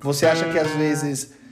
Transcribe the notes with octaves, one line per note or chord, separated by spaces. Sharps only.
E3
D#3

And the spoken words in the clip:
Você acha que às vezes